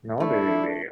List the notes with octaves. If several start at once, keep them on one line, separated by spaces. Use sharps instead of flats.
A3 D4 E4